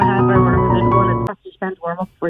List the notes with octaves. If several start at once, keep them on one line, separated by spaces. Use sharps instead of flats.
B2 A#5
B2 D#6
B1 C#6
C#6
B1 B5
A#2 A#5
B5
A#2
C#6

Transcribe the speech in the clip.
a half hour, and then run as fast as you can to warm up before